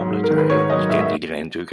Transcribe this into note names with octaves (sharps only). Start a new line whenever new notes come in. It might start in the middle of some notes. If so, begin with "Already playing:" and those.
Already playing: G#2 F#3
G#2
A#4
D#3
B4
G#2 C#5
F#3 D#5
G#2 E5
E5